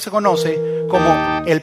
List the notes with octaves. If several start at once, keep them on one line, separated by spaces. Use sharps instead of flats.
E3 A#4
D#2 D#4 G4 G5 A5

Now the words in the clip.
se conoce como el